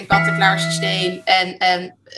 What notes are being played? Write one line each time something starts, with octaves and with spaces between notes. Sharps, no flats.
E3 E5 F6 B6 C#7